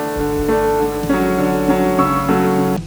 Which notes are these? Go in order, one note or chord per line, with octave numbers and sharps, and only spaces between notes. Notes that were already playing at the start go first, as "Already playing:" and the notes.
Already playing: D3 A3 D4
D3
A3 D4
D3
F#3 C#4
D3
F#3 C#4
C#3 C#6 E6
F#3 A3 C#4
C#3